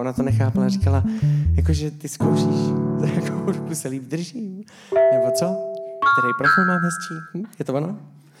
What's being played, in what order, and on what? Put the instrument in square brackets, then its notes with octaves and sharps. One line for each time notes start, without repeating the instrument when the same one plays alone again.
[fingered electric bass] B3
A2
G3
F#2
A3
D3
E2
[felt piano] A2 D3 E3 F#3
[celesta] G4 E5
C#6 F6
E6 F6 G6 G#6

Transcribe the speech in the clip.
Ona to nechápala říkala, jakože ty zkoušíš, za jakou ruku se líp držím, nebo co? Který profil mám hezčí? Hm? Je to ono?